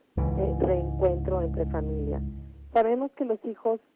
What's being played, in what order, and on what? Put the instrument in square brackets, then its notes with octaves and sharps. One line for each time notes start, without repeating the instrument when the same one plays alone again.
[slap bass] C#2 G#2 E3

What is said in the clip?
eh, reencuentro entre familias. Sabemos que los hijos